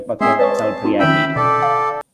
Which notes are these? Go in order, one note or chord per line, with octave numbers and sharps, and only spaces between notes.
G#3 C4 G#4 E5 G5 C6
B4 C#5 A5 C#6
C4 D#4 F4
D#3 C#4 E5 G5 B5
B2 A4 D5
F5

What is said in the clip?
pakai asal Priadi